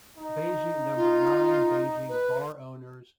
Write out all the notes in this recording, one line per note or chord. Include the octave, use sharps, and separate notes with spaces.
D#4
F4
B4